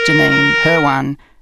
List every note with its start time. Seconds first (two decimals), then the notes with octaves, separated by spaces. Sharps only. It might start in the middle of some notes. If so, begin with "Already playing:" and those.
Already playing: A#4
0.31 A#4